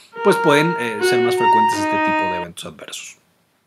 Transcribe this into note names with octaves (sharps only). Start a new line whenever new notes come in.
A#4
F#4
A#5
D#4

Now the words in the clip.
pues pueden eh, ser más frecuentes este tipo de eventos adversos.